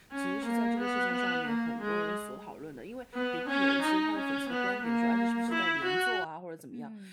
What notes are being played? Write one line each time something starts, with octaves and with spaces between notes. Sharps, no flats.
C#4
A#3
B3
B3
A#3
G#3
B3
C#4
D#4
C#4
B3
A#3
E4
F#4